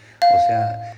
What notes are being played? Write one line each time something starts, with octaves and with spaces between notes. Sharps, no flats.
F5